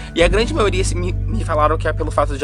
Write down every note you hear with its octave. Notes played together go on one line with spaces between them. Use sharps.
G1 D#3